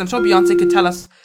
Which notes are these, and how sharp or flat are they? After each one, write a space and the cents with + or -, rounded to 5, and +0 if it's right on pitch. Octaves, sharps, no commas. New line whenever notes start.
F4 +0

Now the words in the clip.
I'm sure Beyonce could tell us